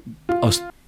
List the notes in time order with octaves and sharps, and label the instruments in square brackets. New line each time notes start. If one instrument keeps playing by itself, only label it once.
[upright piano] F4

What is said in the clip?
aus